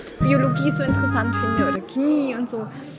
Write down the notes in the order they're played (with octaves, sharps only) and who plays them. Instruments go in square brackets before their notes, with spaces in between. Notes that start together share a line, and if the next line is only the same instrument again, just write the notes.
[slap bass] C3 D#3 G3 [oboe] D#5
[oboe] F5
[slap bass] G2 G3 C#4 [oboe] A#4
[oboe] G#4
A#4
G#4
[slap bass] G3 C#4